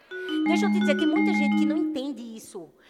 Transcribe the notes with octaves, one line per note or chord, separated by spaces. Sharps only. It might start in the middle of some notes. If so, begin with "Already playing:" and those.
F#4
D#4
G#3
G#3
F#4
D#4
G#3
G#3
D#4